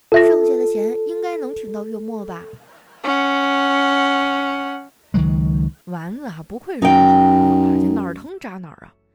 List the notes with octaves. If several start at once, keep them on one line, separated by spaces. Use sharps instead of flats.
F4 A4 E5 A#6
C#4 F#5
C#2 D#3 F#3 G#3
F#2 D#4 G5